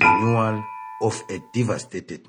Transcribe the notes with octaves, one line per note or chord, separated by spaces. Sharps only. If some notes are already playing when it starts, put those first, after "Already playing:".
A5 B5 F6 D7 D#7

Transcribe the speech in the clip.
renewal of a devastated